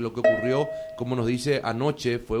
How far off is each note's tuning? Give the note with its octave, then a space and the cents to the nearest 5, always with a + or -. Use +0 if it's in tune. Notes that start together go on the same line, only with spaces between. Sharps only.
D#5 +45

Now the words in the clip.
lo que ocurrió, como nos dice anoche, fue